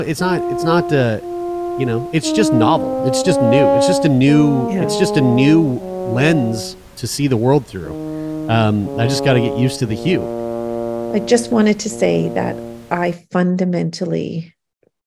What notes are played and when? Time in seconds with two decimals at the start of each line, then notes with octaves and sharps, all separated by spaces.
0.20 F4
1.21 F4
2.24 D#4
2.75 C4
3.25 C#4
4.27 A#3
4.78 G#3
5.80 F#3
7.83 D#3
8.85 C#3
9.87 A#2
11.90 A#2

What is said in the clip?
It's not. It's not. Uh, you know. It's just novel. It's just new. It's just a new. Yeah. It's just a new lens to see the world through. Um, I just got to get used to the hue. I just wanted to say that I fundamentally